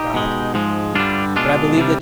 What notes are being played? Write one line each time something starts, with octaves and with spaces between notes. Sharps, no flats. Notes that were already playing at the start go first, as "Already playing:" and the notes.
Already playing: D#4 G4
B2 G#3
G#2 F3 G#3
G2 D3 G3 D4 F4
B2 G#3 D4 F4
C3 G3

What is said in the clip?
God. But I believe that